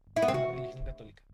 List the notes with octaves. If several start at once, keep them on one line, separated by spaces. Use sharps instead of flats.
E4
B3
C4
F#4